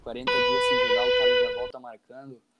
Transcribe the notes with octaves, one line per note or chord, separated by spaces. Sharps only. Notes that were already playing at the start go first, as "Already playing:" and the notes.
B4